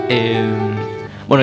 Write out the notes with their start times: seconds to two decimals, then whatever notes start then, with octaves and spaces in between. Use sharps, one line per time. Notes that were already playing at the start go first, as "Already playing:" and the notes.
Already playing: E4 F#4 G4
0.11 A4
0.34 G4
0.60 G4
0.77 A4